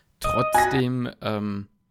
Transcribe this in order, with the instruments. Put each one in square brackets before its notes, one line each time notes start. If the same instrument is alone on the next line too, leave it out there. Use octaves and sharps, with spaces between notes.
[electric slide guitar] D#5
[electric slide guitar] F#4 [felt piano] G#5 A#6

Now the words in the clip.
Trotzdem ähm,